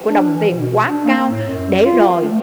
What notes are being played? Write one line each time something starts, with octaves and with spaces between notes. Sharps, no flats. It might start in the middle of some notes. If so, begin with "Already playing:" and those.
D4
E3
B2
D4
A#3
A2
F#2
F4
F4
A3